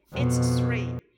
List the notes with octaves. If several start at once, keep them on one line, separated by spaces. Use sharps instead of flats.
F2 B2